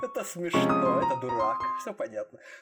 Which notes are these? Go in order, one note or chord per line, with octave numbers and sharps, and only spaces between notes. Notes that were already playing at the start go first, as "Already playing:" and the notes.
Already playing: C#6
C3 F3 G#3 C#4 C#6
D#6
C6
A#5
A#5
C6
C6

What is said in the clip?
Это смешно, это дурак, все понятно.